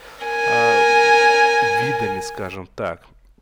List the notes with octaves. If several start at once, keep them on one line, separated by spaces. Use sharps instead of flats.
A#4 G#5